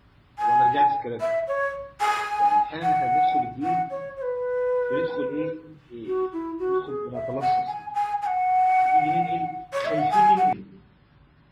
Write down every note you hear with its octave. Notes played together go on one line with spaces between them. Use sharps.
G#5
E5
C#5
G#5
F#5
F#5
C#5
C#5
B4
F#4
E4
F#4
G#4
E5
F#5
G#5
G#5
G#5
F#5
C#5
E5
F#5
G#5
F#5